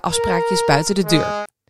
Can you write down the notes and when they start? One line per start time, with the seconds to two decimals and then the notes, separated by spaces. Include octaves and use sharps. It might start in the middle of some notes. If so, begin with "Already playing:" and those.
0.10 A#4
1.04 G#3